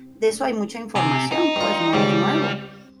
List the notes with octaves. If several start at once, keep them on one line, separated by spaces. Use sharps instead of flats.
C3 G#5
D#4
G2 F4
C#2 G#2 G3